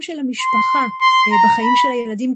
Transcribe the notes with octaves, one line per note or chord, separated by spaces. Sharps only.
C6
C6
A#5
B5